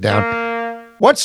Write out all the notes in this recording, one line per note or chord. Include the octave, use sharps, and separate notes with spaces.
A#3